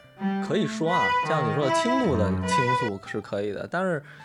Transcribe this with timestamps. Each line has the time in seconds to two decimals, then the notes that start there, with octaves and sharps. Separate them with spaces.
0.18 G3
0.49 A3
0.87 B4
1.27 D#3
1.64 E4
2.08 F#2
2.46 B4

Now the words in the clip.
可以说啊，像你说的轻度的倾诉是可以的，但是